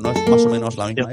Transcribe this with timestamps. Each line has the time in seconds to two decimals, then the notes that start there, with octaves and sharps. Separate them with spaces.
0.05 A4
0.16 A4
0.27 A#3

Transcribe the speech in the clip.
no es más o menos la misma